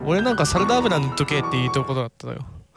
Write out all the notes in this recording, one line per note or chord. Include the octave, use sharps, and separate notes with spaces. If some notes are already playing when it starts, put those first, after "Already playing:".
Already playing: C#2 B2 G3
G6
F#6
D6
E2 B2 F#3 C#6
B5
A#5
A#5
E6
E2 B2 F#3 D6
C#6
C#6